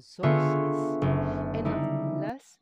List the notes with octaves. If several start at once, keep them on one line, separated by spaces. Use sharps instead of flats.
D3 B3 F4 G#4 E5 C#6
F#1
G3 D#4 E4